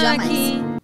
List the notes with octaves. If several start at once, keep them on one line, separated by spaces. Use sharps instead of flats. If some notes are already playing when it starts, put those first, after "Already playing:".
Already playing: D3 A#3
F3 B3 D#4
D3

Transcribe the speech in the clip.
Jamais. Que...